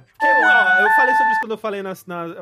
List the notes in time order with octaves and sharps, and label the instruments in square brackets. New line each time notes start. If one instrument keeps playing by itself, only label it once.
[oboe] A5
F#5
F#5
A5
A5